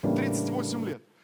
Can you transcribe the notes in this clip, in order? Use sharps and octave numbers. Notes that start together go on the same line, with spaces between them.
A2 C#3 E3 G3 A#3 D4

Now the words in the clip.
38 лет.